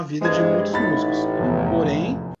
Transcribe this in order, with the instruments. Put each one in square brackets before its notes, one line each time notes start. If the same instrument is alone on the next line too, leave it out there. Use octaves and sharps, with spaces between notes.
[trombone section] G2 E3 G#3 [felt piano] C5 G#6
[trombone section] A1 [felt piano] D#4 B5 A6
[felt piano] F1 E2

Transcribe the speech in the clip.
a vida de muitos músicos, porém,